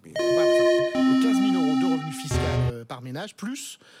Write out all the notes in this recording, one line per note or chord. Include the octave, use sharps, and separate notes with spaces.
F4 D#5
C4
E2 B2